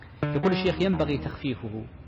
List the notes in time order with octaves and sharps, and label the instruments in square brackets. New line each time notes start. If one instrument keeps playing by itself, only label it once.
[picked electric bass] D3
F#3
D#2
D#2